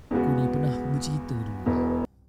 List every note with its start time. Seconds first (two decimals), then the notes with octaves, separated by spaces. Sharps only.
0.11 E2 C#3 G#3 B3 F#4
1.66 E1 E2 B2